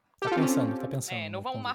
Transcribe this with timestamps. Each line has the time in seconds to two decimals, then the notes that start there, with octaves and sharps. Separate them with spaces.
0.22 G4
0.27 A4
0.32 F4
0.37 C4
0.41 C#4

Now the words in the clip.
Tá pensando, tá pensando. É, não vamos convite.